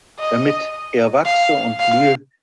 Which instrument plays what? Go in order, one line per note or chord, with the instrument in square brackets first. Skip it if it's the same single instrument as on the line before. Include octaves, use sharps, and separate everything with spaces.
[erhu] D#5
F5
F5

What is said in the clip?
damit er wachse und blühe